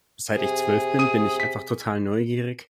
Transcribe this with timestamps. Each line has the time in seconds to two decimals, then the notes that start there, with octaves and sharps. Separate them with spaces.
0.36 C3 G#4
0.99 D#6 D#7
1.40 B6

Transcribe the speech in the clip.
seit ich zwölf bin, bin ich einfach total neugierig.